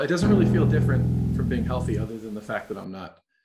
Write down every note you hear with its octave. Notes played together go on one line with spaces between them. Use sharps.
E1 B1 G#3 B3